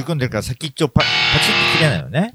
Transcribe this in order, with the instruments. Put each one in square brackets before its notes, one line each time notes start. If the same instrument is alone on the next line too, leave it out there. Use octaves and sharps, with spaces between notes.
[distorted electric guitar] A#2 F#5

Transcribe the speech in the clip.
食い込んでるから先っちょパパチって切れないのね。